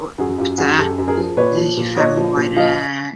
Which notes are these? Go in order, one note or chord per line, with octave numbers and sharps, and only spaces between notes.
F#2 F#4 G#4
F#2 F4 G4
F#2 F#4 G#4
F#2 G4 A4
F#2
G#4 A#4
F3
A#2 B4 C#5
F3
A#2
A#2 C#5 D#5
F3
A#2
F3 D#5 F5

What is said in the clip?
opp til 25 år,